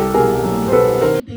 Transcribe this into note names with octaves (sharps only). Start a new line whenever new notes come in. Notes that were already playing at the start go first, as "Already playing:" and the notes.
Already playing: C2 G4 A4
B2 G#4 A#4
F#3
C5
B2 A4 B4
D#3 A#4 C5